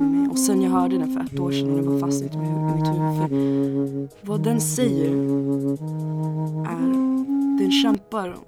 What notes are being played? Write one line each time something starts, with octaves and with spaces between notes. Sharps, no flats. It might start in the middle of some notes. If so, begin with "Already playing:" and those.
Already playing: C#4
C4
C#3
D#3
C#3
D#3
C#3
D#3
A#3
C4
C#4